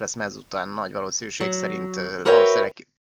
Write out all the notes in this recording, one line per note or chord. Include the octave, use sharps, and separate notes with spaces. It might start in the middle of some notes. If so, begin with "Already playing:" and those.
F#3
F#4 A#4 B4 C#5 E5 G5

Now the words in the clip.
lesz, mert ezután nagy valószínűség szerint valószínűleg